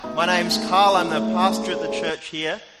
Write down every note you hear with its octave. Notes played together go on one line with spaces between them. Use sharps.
B2 A3 D#4
D#3 G#3
A2 F#3 A3
C#3 G#3 A4
B2 A3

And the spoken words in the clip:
My name's Carl. I'm the pastor at the church here.